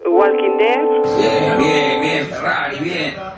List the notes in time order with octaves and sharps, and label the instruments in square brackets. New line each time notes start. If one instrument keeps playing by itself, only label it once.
[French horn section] B3 C4 D4 A4